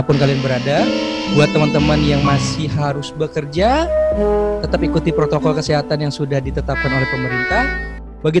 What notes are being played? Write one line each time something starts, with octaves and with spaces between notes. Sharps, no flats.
C2 A#3
A3 D4 D#4 A4 A#4 C5 C#5
G3 E4 A4 B4
A#3
C2 G3 A3
G#2 C3 C#4 C#6
D#5
G#3
D4
A4
C4
E4
F#4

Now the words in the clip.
pun kalian berada. Buat teman-teman yang masih harus bekerja, tetap ikuti protokol kesehatan yang sudah ditetapkan oleh pemerintah. Bagi